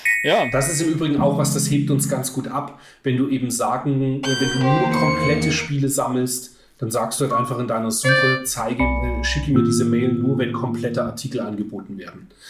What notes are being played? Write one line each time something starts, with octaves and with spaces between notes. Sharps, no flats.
A#6 B6 C#7 D#7
C#3 E3 G#3 B3
F#4 A#4 B5 G6
E2 D#3 A#3 G4 C5
C#7
C#6
C5 D5 G6
B1 D5 G#5 B5 C#7
A2 D#3 A#3 F4 E6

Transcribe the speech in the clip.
Ja. Das ist im Übrigen auch was, das hebt uns ganz gut ab, wenn du eben sagen, äh, wenn du nur komplette Spiele sammelst, dann sagst du halt einfach in deiner Suche, zeige, äh, schicke mir diese Mail nur, wenn komplette Artikel angeboten werden.